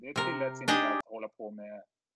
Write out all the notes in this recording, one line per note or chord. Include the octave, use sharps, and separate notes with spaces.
C3 A#4
D4 D#4 G4 G#4 D#5